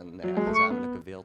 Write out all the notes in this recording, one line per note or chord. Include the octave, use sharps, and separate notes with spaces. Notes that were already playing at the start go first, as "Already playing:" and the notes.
F#3
G#3
A3
C#6
B3